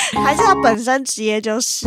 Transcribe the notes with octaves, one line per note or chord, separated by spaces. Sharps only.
C#2 G#5 C6
C#3 A#5 C#6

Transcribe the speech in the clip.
还是他本身职业就是？